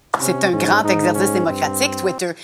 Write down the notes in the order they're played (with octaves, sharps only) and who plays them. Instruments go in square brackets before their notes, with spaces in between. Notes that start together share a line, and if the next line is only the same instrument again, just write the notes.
[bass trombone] C3 [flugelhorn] C#4
[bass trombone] G#2 [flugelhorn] C#4
[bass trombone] G#2 [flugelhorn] D#4
[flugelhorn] C#4
[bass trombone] G2 [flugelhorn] C4